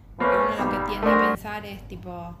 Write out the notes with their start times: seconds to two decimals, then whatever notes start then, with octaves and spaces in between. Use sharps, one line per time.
0.20 A3 A#3 C#4 B4 C5
0.59 B1 G3 A#3 G4
1.03 A3 D4 F#4 G#4 A#4 C5